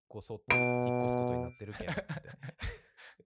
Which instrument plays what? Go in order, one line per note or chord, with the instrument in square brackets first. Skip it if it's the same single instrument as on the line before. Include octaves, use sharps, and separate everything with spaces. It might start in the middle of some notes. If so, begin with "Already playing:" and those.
[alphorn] B2 [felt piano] D7